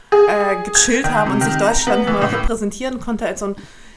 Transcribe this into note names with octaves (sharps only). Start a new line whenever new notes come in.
G#4
G#6
D#3
C3
D#3
A#5
B3
E3
A2